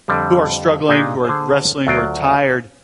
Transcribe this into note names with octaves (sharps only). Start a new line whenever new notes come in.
F2 D3 G3
A#2 D4 D#4 G4 G#4 F5
D3 G#4 C5
D2 F#3 F4 G5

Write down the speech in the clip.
who are struggling, who are wrestling, who are tired,